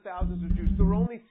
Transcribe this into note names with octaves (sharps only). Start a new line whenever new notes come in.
F3
G3
G3
F3